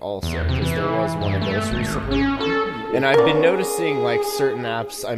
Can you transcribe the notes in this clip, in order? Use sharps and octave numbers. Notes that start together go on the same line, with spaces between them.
E2
C3
E3
G2
A3
G#1
C#4
A4
B3 C#4 A#4 D5
G#4